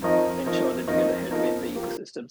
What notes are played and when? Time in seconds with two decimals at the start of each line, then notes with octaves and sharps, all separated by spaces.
0.01 F2 F3 D#4 A#4 D#5
0.44 F2 F3 D#4 A#4 D#5
0.88 F2 F3 D#4 A#4 D#5
1.31 F2 F3 D#4 A#4 D#5
1.75 F3 A#3 G4